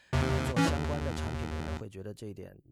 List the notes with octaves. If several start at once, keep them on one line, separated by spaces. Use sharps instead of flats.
D#2 C3
E3 C#4
D#2